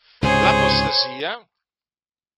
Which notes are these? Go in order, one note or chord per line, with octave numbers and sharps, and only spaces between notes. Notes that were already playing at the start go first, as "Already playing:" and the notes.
C#2 G#2 C3 G#4 C5 C#5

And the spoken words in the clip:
L'apostasia